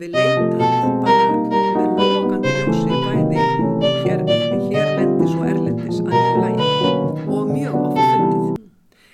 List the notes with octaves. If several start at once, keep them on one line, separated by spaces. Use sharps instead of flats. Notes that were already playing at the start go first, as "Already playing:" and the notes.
C3 D#5
F3 A3
B2 A4
G#3 C4
G3 A#4
A#3 D#4
G3 A#4
A#3 D#4 F#4
G3 B4
B3 D#4
C#3 C5
E3 A3
C3 B4
D#3 F#3 A#3 D#4
C3 A#4
E3 A3 C#4
C3 D5
D#3 F#3
A#2 D5
G3 B3
D3 D#5
G3 C4 F4
E3
G3 B3
A#2
F3 G#3
B2 A#4
F#3 A3
D3 B4
F#3 A#3 C#4
D#3
G#3 C4
D3
F#3 B3 D4 F#4
C3 A4
E3 G3 B3 E4